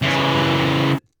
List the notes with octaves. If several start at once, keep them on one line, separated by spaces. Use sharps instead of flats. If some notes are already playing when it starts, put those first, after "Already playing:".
C#3 E3